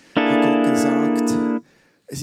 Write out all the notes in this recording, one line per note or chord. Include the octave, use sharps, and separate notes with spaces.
A#3 D4 E4 G#4 A4